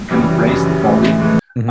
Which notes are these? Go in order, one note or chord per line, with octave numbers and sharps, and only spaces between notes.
F#2 C#3 E3 G3
F#2 C#3 E3 G3
A2 E3 G#3
A2 E3 G#3